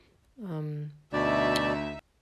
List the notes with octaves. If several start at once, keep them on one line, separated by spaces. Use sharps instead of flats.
D2 B2 D#4 D5 E5